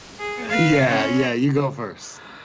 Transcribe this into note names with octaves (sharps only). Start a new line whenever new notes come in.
G#4
B4 F5
C4 C#4